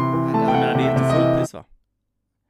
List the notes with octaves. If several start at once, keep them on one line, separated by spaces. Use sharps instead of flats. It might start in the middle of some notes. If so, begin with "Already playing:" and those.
Already playing: C3 E3 B5 C6
E3
A3 A5
G5
A3 F#5
C3
E5
C3
D#5
E3